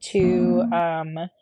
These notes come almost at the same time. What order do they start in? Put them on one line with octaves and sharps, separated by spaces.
F3 A#3 B3